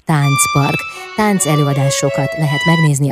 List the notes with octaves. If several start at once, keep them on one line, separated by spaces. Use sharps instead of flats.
D6
E6
F#4
D5
C#5
E5
B5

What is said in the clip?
táncpark. Tánc előadásokat lehet megnézni